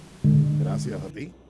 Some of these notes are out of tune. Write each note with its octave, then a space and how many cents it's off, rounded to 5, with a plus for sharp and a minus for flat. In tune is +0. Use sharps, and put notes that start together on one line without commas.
D3 +25 G#3 +0